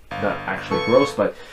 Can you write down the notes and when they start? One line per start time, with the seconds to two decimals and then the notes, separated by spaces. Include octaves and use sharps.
0.11 G1 F5
0.71 A4 B4 C#6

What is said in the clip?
not actually gross, but